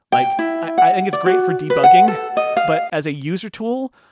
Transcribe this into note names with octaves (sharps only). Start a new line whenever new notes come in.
G5
E4
F#5
D5
F#4
B4
F#5
A4
D#5
F5